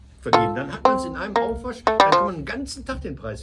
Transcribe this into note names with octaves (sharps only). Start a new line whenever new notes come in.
F4 A4
C4
A#3
A3
G3
F3